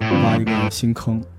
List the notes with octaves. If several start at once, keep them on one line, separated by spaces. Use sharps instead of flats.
A2
G2 D3 F3 C4 F4
A2